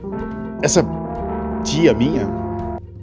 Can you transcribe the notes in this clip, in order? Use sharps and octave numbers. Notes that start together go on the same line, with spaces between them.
G3
C3 A3
C3
D2
E3
D2 A#3
G3
D2 A3
D2 A3
D2
F3 A3
F3
F3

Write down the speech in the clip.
Essa tia minha,